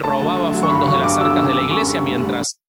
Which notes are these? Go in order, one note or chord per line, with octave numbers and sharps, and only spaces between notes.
D2 A5
D3 F#3
D2
D3 F#3
C#6
G2 B5
D3 F#3 C#6
G2 D6
D3 F#3 E6
D6
F#2 E6
D3 G3 E6
F#2 C#6
D3 G3
D2
D3 G3